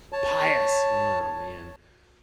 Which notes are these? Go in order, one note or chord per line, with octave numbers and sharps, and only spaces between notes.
C#5 A5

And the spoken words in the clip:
Pious. Oh man.